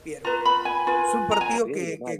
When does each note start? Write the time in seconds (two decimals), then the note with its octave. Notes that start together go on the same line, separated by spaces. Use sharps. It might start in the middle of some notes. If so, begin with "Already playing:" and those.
0.24 F4 B4 A#5
0.45 B5
0.65 G#5
0.87 F4 B4
1.31 A#5
1.41 G#5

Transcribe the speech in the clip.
Piero. Es un partido que,